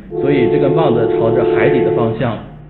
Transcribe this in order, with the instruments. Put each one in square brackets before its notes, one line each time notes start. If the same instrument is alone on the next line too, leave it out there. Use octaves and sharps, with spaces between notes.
[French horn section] D#3 F4 F#4 A4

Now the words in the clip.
所以这根棒子朝着海底的方向